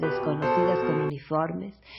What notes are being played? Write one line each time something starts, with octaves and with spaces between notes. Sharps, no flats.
B2 G4 B4
B2
B2 A4 C5
B2
B2